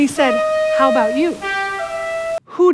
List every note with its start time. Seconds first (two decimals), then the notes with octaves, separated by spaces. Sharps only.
0.17 D#5
1.42 G4
1.78 E5